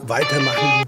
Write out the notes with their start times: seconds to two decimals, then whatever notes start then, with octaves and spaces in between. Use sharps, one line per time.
0.22 D5
0.41 D5
0.58 G#4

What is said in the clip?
weitermachen wie